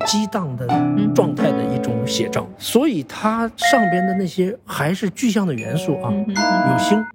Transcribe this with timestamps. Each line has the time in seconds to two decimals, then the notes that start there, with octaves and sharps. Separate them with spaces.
0.01 E5 A5
0.69 C3 E3 D4 F#5
1.38 A3 B3 C#4
3.62 F5 A#6 C7
5.58 F#3 D#7
6.36 A#3 D#4 E4 A#5 F#6 C7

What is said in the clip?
激荡的状态的一种写照，所以它上边的那些还是具象的元素啊，有星。